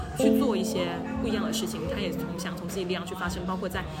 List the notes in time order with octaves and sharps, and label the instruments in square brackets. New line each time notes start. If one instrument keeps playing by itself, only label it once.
[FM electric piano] A3 C4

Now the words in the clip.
去做一些不一样的事情，他也从想从自己力量去发声，包括在